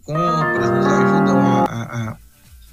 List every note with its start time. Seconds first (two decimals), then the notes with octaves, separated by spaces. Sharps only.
0.15 D#5
0.27 A#3
0.41 F4
0.56 G2
0.85 C#4
0.97 C#4
1.13 C#4
1.30 F3
1.46 C#3